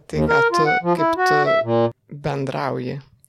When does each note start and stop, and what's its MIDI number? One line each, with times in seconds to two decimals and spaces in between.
0.12 0.25 39
0.29 0.47 70
0.52 0.63 65
0.66 0.78 78
0.83 0.93 53
0.98 1.13 64
1.17 1.43 66
1.46 1.60 76
1.63 1.85 46